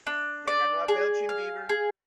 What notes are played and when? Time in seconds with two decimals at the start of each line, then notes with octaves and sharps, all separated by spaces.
0.07 D4
0.48 D5
0.88 G#4
1.29 F5
1.69 G#4